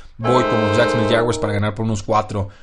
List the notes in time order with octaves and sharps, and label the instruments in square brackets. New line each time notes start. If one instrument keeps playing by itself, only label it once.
[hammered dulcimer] D#3 E5 G#5 [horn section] G#3 A3 C5